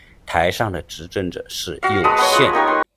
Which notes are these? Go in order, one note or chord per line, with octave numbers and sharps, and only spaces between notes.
F#4 F5
G#3 B4 A5 D#6
B3 C#5
G#3 F4
A#3 D#4 G4 C#6
B4 C6